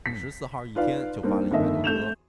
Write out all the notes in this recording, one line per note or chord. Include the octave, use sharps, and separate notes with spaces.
B6
D#4 F4 B4 D5 F5
G3 A#3 C4 D4 D#4
G1 F2 D#3 A#3 D#5 E5
A3 G6 E7 F7